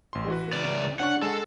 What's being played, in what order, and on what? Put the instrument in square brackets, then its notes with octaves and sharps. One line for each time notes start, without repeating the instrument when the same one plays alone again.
[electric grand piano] A1 C6
E3 F#4 B4
[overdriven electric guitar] C#2 D5
[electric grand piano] C#4 D4 C#6 [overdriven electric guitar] F#5
[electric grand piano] G#3 G#5 [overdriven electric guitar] A4